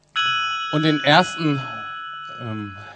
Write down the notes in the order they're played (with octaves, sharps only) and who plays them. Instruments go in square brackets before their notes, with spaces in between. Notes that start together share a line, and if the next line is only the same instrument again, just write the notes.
[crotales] E6 F#6 G#6 D#7 F#7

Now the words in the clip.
Und in den ersten ähm,